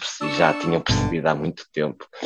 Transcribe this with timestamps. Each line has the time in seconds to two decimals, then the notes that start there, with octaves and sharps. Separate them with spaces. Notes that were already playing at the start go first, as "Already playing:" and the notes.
0.21 D4 C#6 E6
0.89 G#1 G2 B2 D3